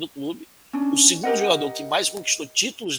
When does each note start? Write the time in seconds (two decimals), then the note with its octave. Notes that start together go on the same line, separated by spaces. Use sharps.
0.73 C#4 D4
1.23 G4 A#4 D#5 F#5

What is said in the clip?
do clube, o segundo jogador que mais conquistou títulos